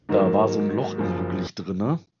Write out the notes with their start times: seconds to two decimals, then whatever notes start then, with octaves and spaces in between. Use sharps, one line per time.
0.09 G#2 D#3 F#3 A#3
0.98 F#1 F#2 F3